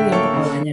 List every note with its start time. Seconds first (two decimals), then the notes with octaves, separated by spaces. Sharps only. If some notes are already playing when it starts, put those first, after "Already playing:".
Already playing: A2 D3 E5 G5
0.12 A#3 A4 C#5
0.34 C#3